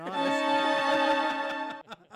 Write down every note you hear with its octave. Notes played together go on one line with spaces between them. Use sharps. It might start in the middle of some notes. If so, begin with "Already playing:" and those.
C#4 D#4 A5